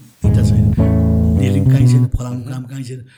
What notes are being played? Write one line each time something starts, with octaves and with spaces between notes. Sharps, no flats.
D#1 G#2 G#3
E2 A2 A3 C#4
G2
C3
B2